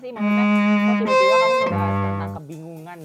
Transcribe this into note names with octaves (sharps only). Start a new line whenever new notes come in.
G#3
C5
G2